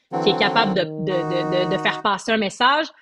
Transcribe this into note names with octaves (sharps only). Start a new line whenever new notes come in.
D3 E3 F#3 C4
D#3
D#4 F#4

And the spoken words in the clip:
qui est capable de, de, de, de, faire passer un message,